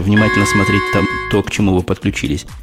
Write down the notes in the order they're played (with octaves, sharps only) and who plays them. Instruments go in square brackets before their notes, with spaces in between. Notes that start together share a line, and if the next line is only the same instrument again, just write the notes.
[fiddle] F#4 C6 [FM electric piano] G#6